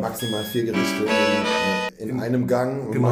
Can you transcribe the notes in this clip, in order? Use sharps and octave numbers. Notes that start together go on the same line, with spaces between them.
G#6
G3 C#4 E4 G4
A3 E4 B4 C#5 A5 E6
B4 D#5 A5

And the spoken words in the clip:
Maximal vier Gerichte in, äh, in einem Gang und Genau.